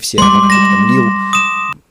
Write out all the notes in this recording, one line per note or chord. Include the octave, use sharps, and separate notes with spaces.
G3 G#3 C6 D6
A#6 E7
D#6 E7